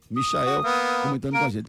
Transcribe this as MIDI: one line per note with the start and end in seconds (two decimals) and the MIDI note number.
0.16 1.11 87
0.46 0.57 66
0.63 1.11 58
0.63 1.11 59
1.33 1.45 58
1.33 1.45 70
1.33 1.46 98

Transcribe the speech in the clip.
Michael comentando com a gente.